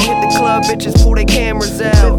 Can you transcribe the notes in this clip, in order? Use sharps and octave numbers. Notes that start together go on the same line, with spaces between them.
G#5